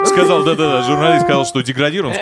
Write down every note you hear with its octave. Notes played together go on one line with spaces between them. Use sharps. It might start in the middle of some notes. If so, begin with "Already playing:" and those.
Already playing: G4
F#4
F4